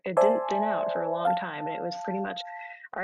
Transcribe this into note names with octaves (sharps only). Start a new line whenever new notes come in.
C5 D5 E5 G#5 A5 C6
F5 A5